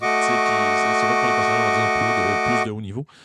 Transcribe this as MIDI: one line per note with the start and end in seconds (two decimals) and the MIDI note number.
0.02 2.62 57
0.02 2.62 66
0.02 2.62 75
0.02 2.62 85
0.02 2.62 86